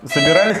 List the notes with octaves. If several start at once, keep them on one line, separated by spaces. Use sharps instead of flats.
E5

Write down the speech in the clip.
собирались